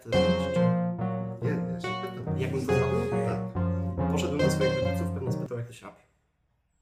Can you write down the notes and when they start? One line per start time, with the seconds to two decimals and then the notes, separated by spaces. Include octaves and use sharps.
0.12 F2 C#3 F#3 C5
0.56 A#2 F3
0.99 A#2 F#3
1.42 A#2 F3
1.84 A#2 F#3 F#4
2.27 F#2 D#3 F#3
2.69 F2 C3 F#3 G#4
3.12 A#2 F#3
3.55 F#2 F3
3.98 F2 C#3 F3
4.39 F2 D#3 F#3 C5
4.61 C5
4.82 F#2 F3
5.26 C3 D#3 F#3